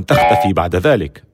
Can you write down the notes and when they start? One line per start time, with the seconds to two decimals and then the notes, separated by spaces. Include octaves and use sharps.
0.13 D5
0.18 F#5
0.22 G#5